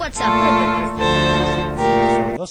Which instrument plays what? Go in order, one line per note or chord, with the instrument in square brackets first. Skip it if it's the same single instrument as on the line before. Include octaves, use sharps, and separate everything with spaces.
[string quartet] A#2 A3 F4 A4
D2 D3 F3 A4 C5
A#2 A3 G4 A#4